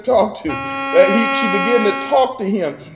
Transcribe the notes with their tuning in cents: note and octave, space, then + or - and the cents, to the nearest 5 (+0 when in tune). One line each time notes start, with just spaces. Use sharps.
C#4 -25